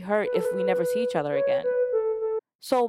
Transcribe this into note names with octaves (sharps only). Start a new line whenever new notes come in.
B4
A4
B4
B4
C#5
B4
A4
A4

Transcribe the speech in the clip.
hurt if we never see each other again. So